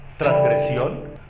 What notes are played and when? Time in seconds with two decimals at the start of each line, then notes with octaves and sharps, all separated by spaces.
0.23 D3 E3 G3